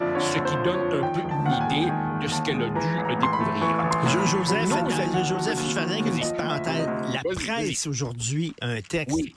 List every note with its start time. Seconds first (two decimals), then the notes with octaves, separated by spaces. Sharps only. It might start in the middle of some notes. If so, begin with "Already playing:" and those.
Already playing: F#1 F2 D3 F3 D5 E5
0.15 D3 C#5
0.37 F#1
0.45 C5
0.60 F2
0.74 C#5
0.80 F3
1.02 D#3 G5
1.24 E1
1.31 A5
1.46 D#2 F#5
1.52 G5
1.61 G#5
1.67 G#3
1.83 G5
1.89 D#3 G#5
2.10 E1
2.32 D#2 A5
2.53 G#3
2.75 E3 A#5
2.98 A1
3.05 A#5
3.19 A2 C6
3.33 B5
3.40 A3
3.61 E3 C#6
3.84 A1
3.91 C6
4.06 A2
4.19 B5
4.26 A3
4.48 F#3 B5
4.70 D#2 A5
4.92 D#3 G#5
5.13 D#2 F#5
5.35 F#3
5.57 D#2
5.78 D#3
6.00 D#2
6.21 F3 D#5
6.43 D2
6.51 E5
6.66 C3
6.79 D#5
6.87 D2